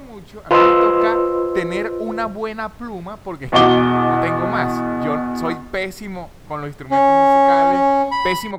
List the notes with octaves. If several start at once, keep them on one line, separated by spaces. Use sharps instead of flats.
F4 B4 C5 D#5 C6 E6
E2 B2 F#4 D#5 D6 G7
C#4
C#4
B5